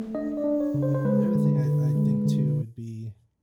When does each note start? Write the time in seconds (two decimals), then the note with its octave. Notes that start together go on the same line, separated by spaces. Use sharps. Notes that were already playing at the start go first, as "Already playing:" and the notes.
Already playing: A3
0.15 D4 D#5
0.37 D5
0.44 D4
0.60 C#5
0.74 C#3
0.83 C5
0.95 C5
1.05 G#3 B4
1.35 D3
1.65 D3
1.95 G#3
2.25 D3